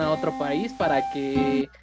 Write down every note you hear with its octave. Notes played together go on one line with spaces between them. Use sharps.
C4
G5
C4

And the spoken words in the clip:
a otro país para que